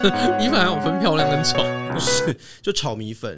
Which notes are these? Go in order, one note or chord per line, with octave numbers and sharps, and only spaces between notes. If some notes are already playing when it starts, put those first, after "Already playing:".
Already playing: B3 C#5 F#5
G#2
G#3
C#4
B2 C#5 F#5
B2 C#5
C#2
B4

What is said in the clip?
米粉还有分漂亮跟丑，是就炒米粉。